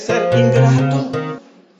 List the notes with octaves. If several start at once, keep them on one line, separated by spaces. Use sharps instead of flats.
F3
B2
C3
C#3
D#3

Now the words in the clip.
ser ingrato.